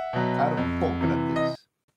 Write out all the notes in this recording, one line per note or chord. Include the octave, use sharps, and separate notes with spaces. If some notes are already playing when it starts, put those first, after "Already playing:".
Already playing: E5 F#5
B2 F#3
F2
C3 E3
D#5